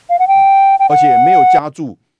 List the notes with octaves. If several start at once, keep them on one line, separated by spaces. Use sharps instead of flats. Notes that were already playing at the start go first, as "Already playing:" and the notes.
F5
F#5
G5
G5
F#5